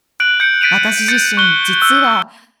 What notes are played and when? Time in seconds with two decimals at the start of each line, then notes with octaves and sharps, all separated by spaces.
0.20 F#6 D7 F#7
0.40 G6 C#7 D7
0.61 A6 B6 D7 D#7 F7
1.08 G6 A6 C#7 D7
1.37 C#6 F#6 G7
1.82 E6